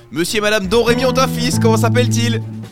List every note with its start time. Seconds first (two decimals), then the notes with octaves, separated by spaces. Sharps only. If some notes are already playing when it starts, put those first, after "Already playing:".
0.88 E2 B3
1.53 A2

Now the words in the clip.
Monsieur et Madame Domrémy ont un fils, comment s'appelle-t-il?